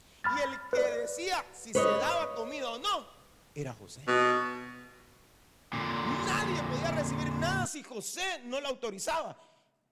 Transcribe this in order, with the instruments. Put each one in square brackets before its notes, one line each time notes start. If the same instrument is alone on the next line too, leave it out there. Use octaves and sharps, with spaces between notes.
[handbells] B5 F6 A6
B4 D5
[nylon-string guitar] B4 C#5 D#5
[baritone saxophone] B2
[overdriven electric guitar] A#2 D3